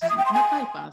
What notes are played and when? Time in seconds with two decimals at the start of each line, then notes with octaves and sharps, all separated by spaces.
0.02 E5
0.10 D#6
0.18 G5
0.25 C6
0.33 G#5